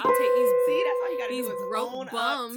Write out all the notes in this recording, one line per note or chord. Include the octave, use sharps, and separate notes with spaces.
B4 C5